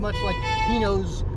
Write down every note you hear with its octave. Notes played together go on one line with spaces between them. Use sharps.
B4
A4